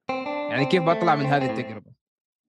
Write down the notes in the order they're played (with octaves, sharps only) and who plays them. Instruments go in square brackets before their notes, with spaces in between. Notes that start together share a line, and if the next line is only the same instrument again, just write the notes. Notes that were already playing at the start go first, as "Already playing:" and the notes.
[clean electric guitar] C4
D4
C4
A3
C4
C4
A2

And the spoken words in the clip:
يعني كيف بطلع من هذه التجربة.